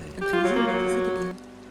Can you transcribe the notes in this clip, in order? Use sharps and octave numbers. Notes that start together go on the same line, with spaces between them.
G4
F4
F#3
A#3
F#3